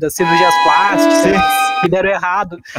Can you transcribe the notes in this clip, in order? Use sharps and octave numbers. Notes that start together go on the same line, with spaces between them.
G#5 B5
D4 E4
G5 D#6